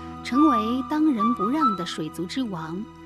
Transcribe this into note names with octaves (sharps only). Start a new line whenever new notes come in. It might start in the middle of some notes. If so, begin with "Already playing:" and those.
D6
D6
D#6
E6